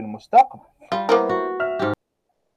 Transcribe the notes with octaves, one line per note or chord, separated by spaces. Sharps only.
G3 F4
A#3 B3 E4 A#4 C5
F#4
E5 F6
G#2 G4